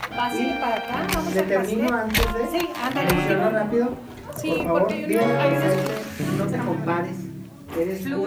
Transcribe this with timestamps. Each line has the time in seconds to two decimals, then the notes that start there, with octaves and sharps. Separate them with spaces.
0.11 A#3 F5 G5 G#5
0.92 D3 F#3 A4
2.24 F4
2.95 D3 F#3 G3 D4 G4
5.21 C#3 B3 C#4 E4 G#4 C#5
6.19 A#2 D3 F#3 G3 C4 E4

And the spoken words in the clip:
Pásenle para acá, vamos a termino antes de Sí, ándale, último. rápido. Sí, por favor, porque hay unos, hay presente, no te compares Eres Fluye.